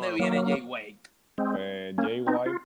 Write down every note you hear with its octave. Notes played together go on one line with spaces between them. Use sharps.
F#3 A#3
G#3 C4
A#3 C#4
C4 D#4
F4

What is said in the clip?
¿De dónde viene Jay White? Pues Jay White